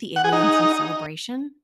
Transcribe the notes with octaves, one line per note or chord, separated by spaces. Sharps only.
F#5
G#4
D#4